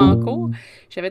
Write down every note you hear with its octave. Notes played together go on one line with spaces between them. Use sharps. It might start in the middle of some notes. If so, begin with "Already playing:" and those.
C#3
F#2
A#2